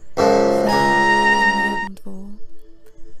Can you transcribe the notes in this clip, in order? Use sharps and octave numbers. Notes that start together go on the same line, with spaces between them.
C#2 F#2 F3
C#2 G#5 A#5